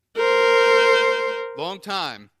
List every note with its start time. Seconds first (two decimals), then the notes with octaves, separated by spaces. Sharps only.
0.17 A#4 C5